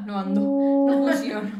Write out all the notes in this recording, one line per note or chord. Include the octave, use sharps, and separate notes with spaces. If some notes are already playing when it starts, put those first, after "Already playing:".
C#4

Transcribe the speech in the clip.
No ando. No funciono.